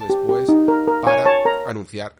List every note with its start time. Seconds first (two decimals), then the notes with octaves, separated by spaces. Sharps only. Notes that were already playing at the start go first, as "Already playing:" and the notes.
Already playing: A5
0.10 G4
0.29 G4
0.49 D#4
0.68 A#4
0.87 A#4
1.07 C#5 G#5
1.25 C#5 A5
1.45 A#4 A#5